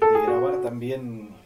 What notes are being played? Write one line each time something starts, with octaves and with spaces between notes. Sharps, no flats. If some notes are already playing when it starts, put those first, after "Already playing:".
A4
G#4
F#4